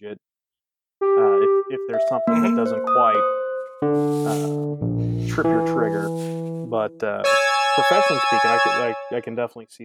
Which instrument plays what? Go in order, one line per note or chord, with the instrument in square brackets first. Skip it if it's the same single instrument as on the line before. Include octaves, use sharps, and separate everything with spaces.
[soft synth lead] G4
[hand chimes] E5
A#3
C5
D#6
C5
[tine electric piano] D3
A#1
E3
[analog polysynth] C#5 G#5 E6 G#6 A6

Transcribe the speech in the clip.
it uh, if if there's something Mhm. that doesn't quite uh, trip your trigger. But uh, professionally speaking, I can I, I can definitely see